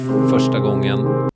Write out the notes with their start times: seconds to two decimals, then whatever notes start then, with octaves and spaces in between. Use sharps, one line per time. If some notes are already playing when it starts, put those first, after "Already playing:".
Already playing: C3
0.09 D#3 G#3 C4
0.55 C3
1.02 D#3 G#3 C4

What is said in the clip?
första gången